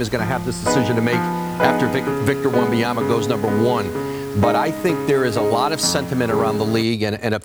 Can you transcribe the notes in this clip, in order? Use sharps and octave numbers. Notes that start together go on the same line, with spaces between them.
F3
B3 D#4 G#4 B4
F3
B3 D#4 G#4 B4
C#3
G#3 B3
C#3
G#3 B3
C#3
G#3 D#4
C#3
G#3 D#4
F2
C#3 G#3